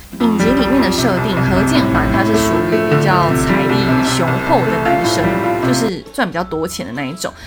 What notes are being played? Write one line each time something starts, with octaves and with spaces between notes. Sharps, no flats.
F2
G3
G3
F2
C3
C2
C2
C3
A2
A2
A2
A3
F3
A3
D3
F3
C3
G3
C2
C3
C3
C2
C2
A3
F4
A2
G3
F4
C3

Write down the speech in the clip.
影集里面的设定，何建环他是属于比较财力雄厚的男生，就是赚比较多钱的那一种。